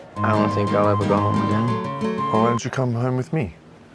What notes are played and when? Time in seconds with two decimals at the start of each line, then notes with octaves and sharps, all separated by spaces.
0.16 G#2 C6
0.33 D#3 G3 A#3
0.51 G#2
0.67 D#3 G3 A#3
0.84 G#2 B5
0.92 C6
1.01 D#3 G3 A#3
1.09 A#5
1.17 G#2 C6
1.34 D#3 G3 A#3
1.51 C#3
1.68 F#3 A3
1.84 C#3
2.01 F#3 A3
2.18 C#3 C6
2.34 F#3 A3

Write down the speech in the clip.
I don't think I'll ever go home again. Well, why don't you come home with me?